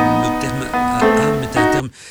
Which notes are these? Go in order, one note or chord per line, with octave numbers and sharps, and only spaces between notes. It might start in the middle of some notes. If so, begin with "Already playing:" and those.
Already playing: B3 D#4
B3
A3 C4
D#4 F#4